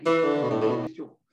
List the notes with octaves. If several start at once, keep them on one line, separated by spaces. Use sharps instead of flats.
E3
D3
B2
A2
A2
B2